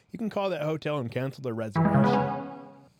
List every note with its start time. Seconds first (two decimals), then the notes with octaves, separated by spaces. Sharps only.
1.76 E3
1.85 G#3
1.94 C#3
2.04 B3
2.13 C#4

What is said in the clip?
you can call that hotel and cancel their reservation.